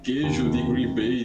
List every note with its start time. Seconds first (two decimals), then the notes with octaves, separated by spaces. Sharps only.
0.23 D#2
0.44 F1
0.66 F1
0.87 F1